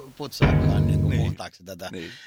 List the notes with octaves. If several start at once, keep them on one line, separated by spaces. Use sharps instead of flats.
G1 D#2 C#3